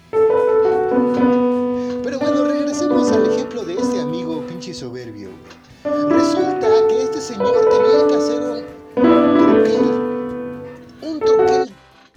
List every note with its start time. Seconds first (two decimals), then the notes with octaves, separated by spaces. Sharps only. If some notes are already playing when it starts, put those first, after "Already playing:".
0.13 A4
0.30 B4
0.47 A4
0.65 F#4
0.91 B3
1.17 B3
2.21 D4
2.73 D4
2.90 B3
3.07 A3
3.77 B3
5.85 D4
6.11 E4
6.37 F#4
6.63 A4
7.40 B4
7.54 A4
7.67 B4
7.80 A4
7.93 D4
8.97 B3
9.04 E4
9.10 D4
9.23 D4
9.35 E4
9.48 A3
9.74 B3
11.21 A4
11.39 F#4